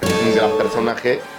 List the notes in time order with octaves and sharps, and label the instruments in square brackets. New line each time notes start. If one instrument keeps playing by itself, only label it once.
[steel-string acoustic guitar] C#5
A4
D#4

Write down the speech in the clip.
el un gran personaje.